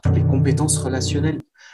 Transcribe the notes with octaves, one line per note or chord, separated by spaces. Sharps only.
F#2 B2 D3 D#3